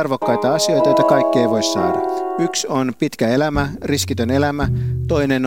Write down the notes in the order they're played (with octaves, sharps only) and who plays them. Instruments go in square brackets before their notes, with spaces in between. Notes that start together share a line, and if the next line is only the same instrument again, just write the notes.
[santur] G#3 D#4 C6 D6
E4 B4 E6
C#5
F#4 G4 F5
[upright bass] F#2 B3
D#2 B2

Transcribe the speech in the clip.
arvokkaita asioita, joita kaikki ei voi saada. Yksi on pitkä elämä, riskitön elämä. Toinen